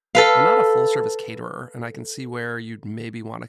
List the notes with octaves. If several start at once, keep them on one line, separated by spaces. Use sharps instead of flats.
A4 B4 F5